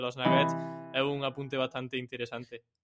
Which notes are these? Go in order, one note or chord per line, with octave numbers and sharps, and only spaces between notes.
C3 E3 D#5 B5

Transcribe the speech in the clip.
los nuggets es un apunte bastante interesante.